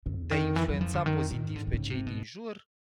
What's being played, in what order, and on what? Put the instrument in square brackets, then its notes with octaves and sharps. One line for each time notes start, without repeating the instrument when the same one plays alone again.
[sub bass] F#2 [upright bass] D3
[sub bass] F2
E2
[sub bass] F2 [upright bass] D#3
[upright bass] E3
F#3
F3
D3
[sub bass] F#2 [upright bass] D#3
[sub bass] F2
[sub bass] A#2 [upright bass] D#3
[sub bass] G#2
[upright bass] D3
D3
C#3
C3
B2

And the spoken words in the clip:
de a influența pozitiv pe cei din jur,